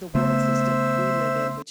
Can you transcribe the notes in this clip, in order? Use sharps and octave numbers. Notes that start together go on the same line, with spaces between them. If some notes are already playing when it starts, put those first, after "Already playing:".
C#3 A3 B3 C5 E5